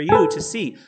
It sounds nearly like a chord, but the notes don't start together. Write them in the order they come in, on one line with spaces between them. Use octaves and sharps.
G#5 A4 B4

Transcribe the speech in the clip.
you to see.